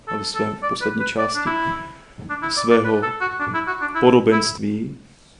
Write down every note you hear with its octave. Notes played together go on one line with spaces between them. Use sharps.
A4
A4
D5
B4
B4
D5
D4
E4
D4
E4
D5
D5
B4
A4
F#4
D4
E4
F#4
D4
E4
E4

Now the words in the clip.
a ve své poslední části svého podobenství,